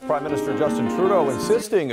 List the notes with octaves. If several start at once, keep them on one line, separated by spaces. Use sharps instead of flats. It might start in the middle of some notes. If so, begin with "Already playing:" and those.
Already playing: C4
G4
D4 D#4 G#4
C4
A#3 D4
F4
D4 F4 G#4
F3 D4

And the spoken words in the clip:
Prime Minister Justin Trudeau insisting